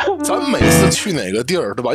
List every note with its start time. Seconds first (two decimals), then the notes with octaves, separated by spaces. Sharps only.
0.16 D4
0.61 F2 C#3 E3 A#3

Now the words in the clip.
咱每次去哪个地儿，对吧？